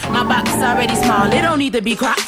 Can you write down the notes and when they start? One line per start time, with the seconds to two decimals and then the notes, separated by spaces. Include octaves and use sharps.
0.09 A2 G3 D4 C#6
0.27 A5
0.30 A1 B5
0.52 A2 G3 D4 A5
0.74 D2 G5
0.95 C#3 G3 D4 F#5
1.16 D2 G5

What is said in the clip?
My box already small, it don't need to be cropped.